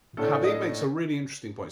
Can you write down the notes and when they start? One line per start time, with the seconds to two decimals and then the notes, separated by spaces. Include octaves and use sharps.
0.17 A2 A3 D4 A4
0.44 D#5